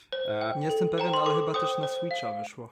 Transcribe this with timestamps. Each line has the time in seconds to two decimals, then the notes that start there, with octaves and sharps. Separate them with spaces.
0.13 C5
0.41 G5
0.70 A4
0.98 C5 G5 A#5
1.13 C6
1.26 A4 D6
1.54 C5 G5 D#6
1.83 C5
2.11 F5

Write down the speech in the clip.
Nie jestem pewien, ale chyba też na Switcha wyszło.